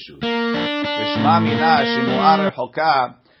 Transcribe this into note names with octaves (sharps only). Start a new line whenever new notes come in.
A#3
D4
D4
A2
A#3
A#3
G3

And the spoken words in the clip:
shoes. V'shmami na shimu'ar hoka